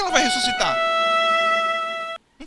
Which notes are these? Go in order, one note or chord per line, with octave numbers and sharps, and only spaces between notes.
F#5
E5